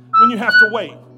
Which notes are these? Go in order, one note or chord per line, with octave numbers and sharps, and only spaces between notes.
E6
F#6